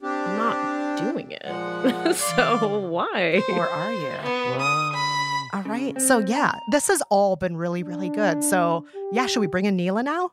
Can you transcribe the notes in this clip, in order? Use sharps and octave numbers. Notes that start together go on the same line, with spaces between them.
C4 D4 G4
A#2 F3 G#3 F#5
D5 F5 C6 D6
C5
B3
D#6
B5
C#3
C4
A#5
D4
G4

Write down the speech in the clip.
I'm not doing it. so mm-hmm. why? or are you? Whoa. All right. So yeah, this has all been really, really good. So yeah, should we bring in Neela now?